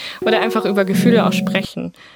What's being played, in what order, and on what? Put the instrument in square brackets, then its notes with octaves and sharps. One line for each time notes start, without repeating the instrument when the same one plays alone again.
[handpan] F#4 A#4
C#3 F3 F#3 G#3 A#3